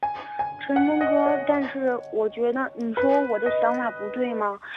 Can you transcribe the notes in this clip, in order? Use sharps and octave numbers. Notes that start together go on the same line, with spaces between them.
G#5
G#5
F#5
D#5
C#5
B4
D#5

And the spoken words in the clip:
陈峰哥，但是我觉得你说我的想法不对吗？